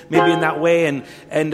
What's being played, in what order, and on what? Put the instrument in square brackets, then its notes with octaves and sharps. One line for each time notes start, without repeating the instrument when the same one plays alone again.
[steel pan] F4 G#4 C5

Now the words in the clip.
maybe in that way. And, and,